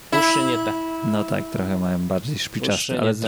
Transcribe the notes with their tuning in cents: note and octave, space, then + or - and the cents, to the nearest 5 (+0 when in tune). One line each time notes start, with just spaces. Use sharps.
E4 -15